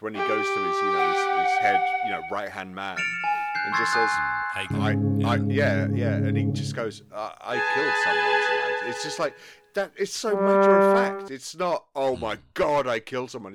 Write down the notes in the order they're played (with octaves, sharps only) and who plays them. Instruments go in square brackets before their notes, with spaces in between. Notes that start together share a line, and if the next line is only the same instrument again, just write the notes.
[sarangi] G4
[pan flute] F#5
[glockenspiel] F6 A6 C#7 D7 E7 F7
G#5
F#6 G6 C7
C6 C#6 E6 G#6 A6 C7
G#5 D#6 F#6
[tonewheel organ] G#2 C#3
[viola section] G#4 B4 G#5 A5
[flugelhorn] G3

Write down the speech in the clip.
When he goes to his you know his his head you know right hand man and just says Hagen, I I yeah yeah and he just goes I, I killed someone tonight. It's just like that it's so matter of fact it's not oh my god I killed someone.